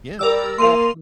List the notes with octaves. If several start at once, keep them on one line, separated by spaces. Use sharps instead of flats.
G3 A#4 D5 E6
A#3 C6 D#7 F7